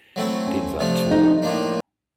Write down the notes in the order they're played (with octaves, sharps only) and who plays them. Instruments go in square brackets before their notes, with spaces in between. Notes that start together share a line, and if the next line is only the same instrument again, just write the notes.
[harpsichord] F#3 A3 C4 E4
[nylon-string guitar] C#4
[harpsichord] C3 F3 A3 D4
[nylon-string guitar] D#4
[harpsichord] A2 F3 A#3 D4